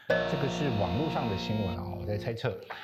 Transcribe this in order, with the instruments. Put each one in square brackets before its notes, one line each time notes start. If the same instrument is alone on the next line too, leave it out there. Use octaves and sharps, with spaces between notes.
[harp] A#1 [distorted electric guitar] A#3 E5 [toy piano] C5 C#5 D#5